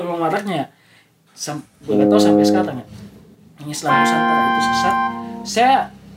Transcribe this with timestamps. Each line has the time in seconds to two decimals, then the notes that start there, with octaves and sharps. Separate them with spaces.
1.91 G#2
3.88 A#3 F4 C5 G5 C6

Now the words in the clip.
memang maraknya. Sam gak tahu sampai sekarang ya Islam Nusantara itu sesat. Saya